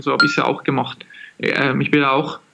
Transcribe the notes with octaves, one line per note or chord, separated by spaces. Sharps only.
F6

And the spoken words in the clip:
So habe ich es ja auch gemacht. Ähm, ich bin ja auch,